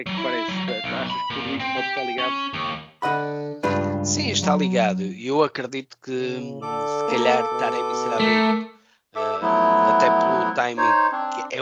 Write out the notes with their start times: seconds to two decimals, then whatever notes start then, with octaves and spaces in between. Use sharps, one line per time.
0.06 F#3
0.17 E4
0.48 F#3
0.68 F5
0.84 B1
1.10 B5
1.30 A#2
1.60 C4
1.77 G4
1.97 G5
2.18 C#4
2.53 D#2
3.02 D3 D#5 F#5 B5
3.63 C#2 G2 G3 D4 F4 B4
4.43 F#3
6.17 C#3
6.62 D3 A4 D6
7.08 A#3
7.52 B2
8.20 A3 A#4
9.16 A4 E5 D6
9.42 F3 F#3 A3 B3 E4
10.77 D#4 C5 C#5
11.12 C4 D4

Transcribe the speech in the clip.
é que te parece? Achas que tudo isto pode estar ligado? Sim, está ligado. Eu acredito que se calhar Taremi será vendido. Uh, até pelo timing que é